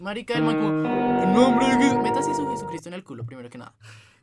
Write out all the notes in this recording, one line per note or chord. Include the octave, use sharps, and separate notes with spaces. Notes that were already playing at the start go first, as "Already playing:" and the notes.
D#3
G1 B3 A#4